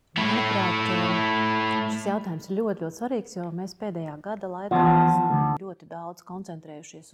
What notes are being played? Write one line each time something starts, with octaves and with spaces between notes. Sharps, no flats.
A3 E4
E2 F3 F#5 A5
D2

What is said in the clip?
Manuprāt, Šis jautājums ir ļoti, ļoti svarīgs, jo mēs pēdējā gada laikā esam ļoti daudz koncentrējušies